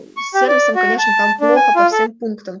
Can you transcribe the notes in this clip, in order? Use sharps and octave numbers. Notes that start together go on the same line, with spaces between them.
C#6
G4
D5
F#4
A5
D4
G#5
F4
A4